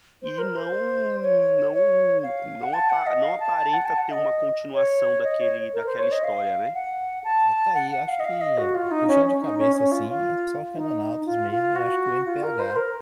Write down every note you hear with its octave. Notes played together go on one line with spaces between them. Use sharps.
C5
A#4
C5
C#5
C#5
F5
F#5
A5
F#5
D#5
F5
A5
A5
F#5
A5
F#5
D#5
C#5
D#5
C#5
A#4
C5
C#5
D#5
F5
F#5
A5
F#5
F#5
F5
D#5
F5
D#5
F#4
F4
D#4
C#4
C#4
D#4
C#4
C#4
F4
F4
D#4
F4
F4
F#4
F4
A#4
C5
A#4